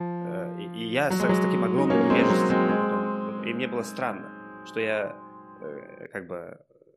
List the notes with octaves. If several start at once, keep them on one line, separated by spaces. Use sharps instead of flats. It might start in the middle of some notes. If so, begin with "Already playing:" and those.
Already playing: F3
F#3
G#3
F#3
D#4
A#3 C#4
A#3
G#3 C4
C4
F#3 A#3
G#3 C4
G#3 C4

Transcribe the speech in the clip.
Э, и я с, таким огромным невежеством потом... И мне было странно, что я э, как бы